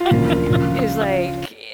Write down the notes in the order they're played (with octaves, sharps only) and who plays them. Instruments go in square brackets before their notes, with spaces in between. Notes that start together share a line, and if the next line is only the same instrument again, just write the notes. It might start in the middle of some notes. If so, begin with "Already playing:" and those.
Already playing: [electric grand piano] F4
[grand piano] D2 C#3 F3 A#3 D4
C#3 F3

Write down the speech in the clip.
is like